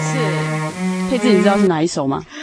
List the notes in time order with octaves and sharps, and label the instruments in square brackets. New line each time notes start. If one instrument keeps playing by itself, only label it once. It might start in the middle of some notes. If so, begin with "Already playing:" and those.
Already playing: [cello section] D#3
F#3
G#3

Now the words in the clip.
是，佩芝，你知道是哪一首吗？